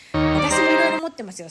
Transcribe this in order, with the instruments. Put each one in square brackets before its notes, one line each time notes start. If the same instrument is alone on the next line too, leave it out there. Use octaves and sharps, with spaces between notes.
[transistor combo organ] D#2 D#4 C#5
[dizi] D5
[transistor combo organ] G3 D#4 A#5 [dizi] C5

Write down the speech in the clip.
私もいろいろ持ってますよ。